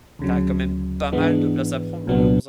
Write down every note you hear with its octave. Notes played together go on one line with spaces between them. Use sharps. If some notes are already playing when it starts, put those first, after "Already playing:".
D2 C#3 F#3
G#2 E3 G#3 B3 D4
C2 A#2 F#3 B3 D4